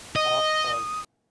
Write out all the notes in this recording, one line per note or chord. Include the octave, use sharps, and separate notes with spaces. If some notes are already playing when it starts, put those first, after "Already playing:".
D#5 D#6